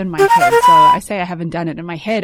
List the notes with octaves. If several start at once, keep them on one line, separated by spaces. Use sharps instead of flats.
G4
A#5
F5
A#4
B5